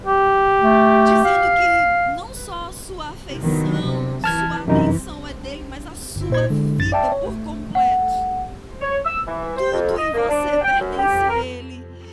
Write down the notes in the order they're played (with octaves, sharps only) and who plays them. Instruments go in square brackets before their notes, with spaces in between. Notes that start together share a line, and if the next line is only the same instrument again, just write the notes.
[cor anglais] G4
[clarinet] A3
F5
[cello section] D#3 F#3 B3
C3
[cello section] E3 [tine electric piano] A5 F6 G#6
[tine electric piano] F#2 C3 D#4 [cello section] E3
[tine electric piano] G1
A#2 C5 G#6
D3 G#3
A1 F#2 A6
D5 E5 G5 A5
C#5
[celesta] F#5
[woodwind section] C#5
E6
E3
C5
F2
D#5
A#3
D4
G5
F#2
G4
A#4